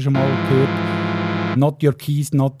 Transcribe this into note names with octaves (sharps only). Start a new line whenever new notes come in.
G#2 E3 F3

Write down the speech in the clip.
schon mal gehört, not your keys, not